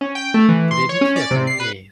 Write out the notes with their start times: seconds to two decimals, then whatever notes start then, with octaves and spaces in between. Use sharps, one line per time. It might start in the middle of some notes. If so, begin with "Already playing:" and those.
0.01 C#4
0.15 G5
0.34 A3
0.49 E3
0.71 C6
0.89 C#5
1.01 C#4
1.16 D5
1.31 C3
1.47 C7
1.60 B4